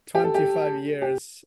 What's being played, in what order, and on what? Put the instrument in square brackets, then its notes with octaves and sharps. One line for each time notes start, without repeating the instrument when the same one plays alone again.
[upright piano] G4
A4
G4
G4